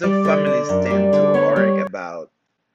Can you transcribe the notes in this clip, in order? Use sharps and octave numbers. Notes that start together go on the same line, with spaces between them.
G3 D5
D3
D4
F#2
G3
D3
B3 C#5
G3